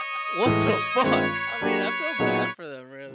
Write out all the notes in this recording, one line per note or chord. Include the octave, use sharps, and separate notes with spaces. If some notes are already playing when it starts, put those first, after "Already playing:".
Already playing: C#5 D#5
A2 E3 G#3
G2 D#3 G#3 C4 F4 B4 C#5
F#3 A#3 D4 G4
A#2 F#3 B3 D#4 G#4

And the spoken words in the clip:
what the fuck? I mean, I feel bad for them, really.